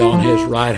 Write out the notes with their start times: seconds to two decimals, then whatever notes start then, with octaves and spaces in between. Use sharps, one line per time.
0.01 F4
0.12 F3
0.23 E4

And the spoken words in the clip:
on his right